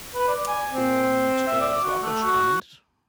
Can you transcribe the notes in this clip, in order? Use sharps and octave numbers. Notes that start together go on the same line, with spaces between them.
B4
D5
G#5
C4
E5
D5
F#4
A3
F#4